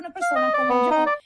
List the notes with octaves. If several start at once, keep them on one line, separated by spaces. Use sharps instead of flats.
F5
D#5
D5
B3
D#4
D5